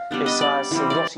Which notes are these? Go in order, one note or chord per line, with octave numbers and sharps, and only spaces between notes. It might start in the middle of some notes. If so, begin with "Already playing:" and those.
Already playing: F5
G3 B3 D4
D#5
D5
E3 G3 C4
D5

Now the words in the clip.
esas dos